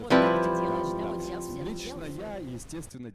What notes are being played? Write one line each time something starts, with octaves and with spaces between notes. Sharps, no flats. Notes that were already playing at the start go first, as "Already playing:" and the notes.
F3 G3 C4 E4 B4